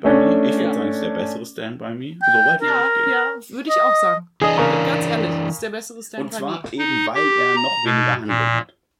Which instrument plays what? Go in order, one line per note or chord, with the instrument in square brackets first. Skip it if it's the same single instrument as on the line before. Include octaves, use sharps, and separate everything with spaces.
[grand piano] A3 C#4 D4
[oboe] G5
A#4
D#5
[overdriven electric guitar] E3 D4 [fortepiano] G#4 D#5
[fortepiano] C#3 A#3
[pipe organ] D#4
G4
A#5
B2
A#2